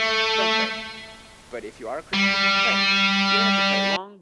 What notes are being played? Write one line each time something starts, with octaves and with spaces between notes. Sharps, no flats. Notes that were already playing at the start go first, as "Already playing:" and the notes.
Already playing: A3
G3